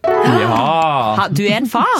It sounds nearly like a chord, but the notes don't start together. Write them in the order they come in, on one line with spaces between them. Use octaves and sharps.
E5 F#4 A4 B5 G#4